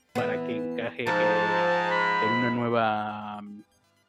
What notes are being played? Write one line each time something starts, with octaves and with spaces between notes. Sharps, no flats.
E3 B3
G#2 F3 A5
B5